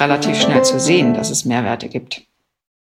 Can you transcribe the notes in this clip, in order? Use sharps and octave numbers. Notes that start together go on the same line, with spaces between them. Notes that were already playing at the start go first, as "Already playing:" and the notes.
D3
A3
C4 D5
C4 C5
C4
D3
A3